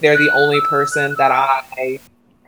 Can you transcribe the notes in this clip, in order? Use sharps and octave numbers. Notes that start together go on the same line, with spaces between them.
F#6
E6
F#6
F#6
E6